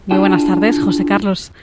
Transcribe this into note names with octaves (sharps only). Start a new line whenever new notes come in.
D4 E4 F4 G#4 G5 A5